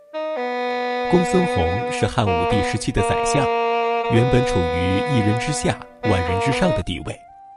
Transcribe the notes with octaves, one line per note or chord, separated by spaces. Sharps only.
D#4
B3
A#3
B3
A#3
A#3
B3
B3
A#3
B3
D#4